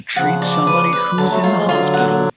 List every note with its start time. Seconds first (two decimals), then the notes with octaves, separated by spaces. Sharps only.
0.16 C#3 F3 F#5
0.42 D5
0.67 B4
0.93 B4
1.18 D3 F#3 A5
1.31 F#3 A3
1.43 F#3 A3 F4
1.56 F3 G#3
1.68 D3 F#3 F4
1.94 F#5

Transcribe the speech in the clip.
treat somebody who's in the hospital